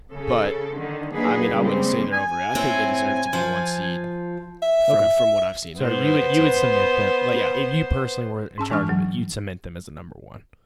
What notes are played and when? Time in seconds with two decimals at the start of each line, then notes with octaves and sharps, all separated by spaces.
0.12 C#3 A4
0.76 D3 D#3
1.14 F#3 A#3 D4 D#4 G#4 B4
1.53 C#3 G3 G#3 A#3 C4
2.13 G#5
2.55 A2 C4
3.33 F3
4.62 E5
5.80 B3 C5
8.58 G#2 C#4 A5 E6
8.70 E3 G#3 D4 C#6 F6
8.89 F#3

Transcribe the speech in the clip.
but I mean, I wouldn't say they're over it. I think they deserve to be one seed. From, Okay. from what I've seen, So They're you would you would cement them like Yeah. if you personally were in charge of it, you'd cement them as the number one